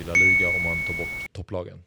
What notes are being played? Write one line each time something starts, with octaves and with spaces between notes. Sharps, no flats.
C#7